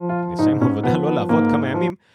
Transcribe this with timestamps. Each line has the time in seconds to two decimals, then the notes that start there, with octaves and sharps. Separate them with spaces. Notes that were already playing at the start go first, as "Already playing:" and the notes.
Already playing: F3
0.09 F4
0.39 G#2 D#4
0.61 C#4
0.83 F3 B3
1.06 B3
1.29 G#2 A#3
1.74 F3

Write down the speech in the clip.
לסיים עבודה, לא לעבוד כמה ימים